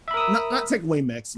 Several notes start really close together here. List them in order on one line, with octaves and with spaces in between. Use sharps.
E5 B5 A#4 D#6 E6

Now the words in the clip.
Not not take away mechs.